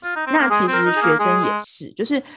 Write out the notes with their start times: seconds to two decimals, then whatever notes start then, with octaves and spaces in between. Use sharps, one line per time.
0.03 F4
0.15 D#4
0.27 C4
0.38 A#3
0.50 G#3 G#4
0.67 C4
0.73 A#4
0.85 D#4
0.96 G#4
1.02 A#3
1.19 G#3 G#4
1.42 G#3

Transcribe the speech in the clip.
那其实学生也是，就是